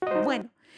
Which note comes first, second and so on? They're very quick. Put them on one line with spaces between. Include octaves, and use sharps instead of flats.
F#4 D#5 C5 D#4